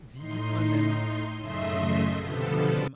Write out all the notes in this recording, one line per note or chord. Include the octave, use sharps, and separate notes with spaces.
A2 D#4 C6
F#2 C#3 A3 D#5 E5 C6
B2 D3 F3 G3 B3 A4